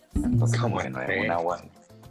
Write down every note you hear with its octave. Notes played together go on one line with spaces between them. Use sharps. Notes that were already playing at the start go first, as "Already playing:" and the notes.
D4
B3
A#2